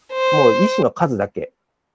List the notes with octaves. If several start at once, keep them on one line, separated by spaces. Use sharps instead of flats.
C5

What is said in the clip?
もう医師の数だけ